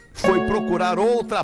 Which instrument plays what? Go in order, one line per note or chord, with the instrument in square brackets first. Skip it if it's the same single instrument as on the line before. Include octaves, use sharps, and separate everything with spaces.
[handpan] A3 F#4 [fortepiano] C#5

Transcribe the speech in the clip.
foi procurar outra